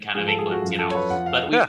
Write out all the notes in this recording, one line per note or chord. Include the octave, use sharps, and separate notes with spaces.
G#2 F3 G#4
A4
G#4
F#4
F#2 F3
A4
C#5
B4
F2 F3 F#5
F5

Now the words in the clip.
kind of England, you know. But we Yeah.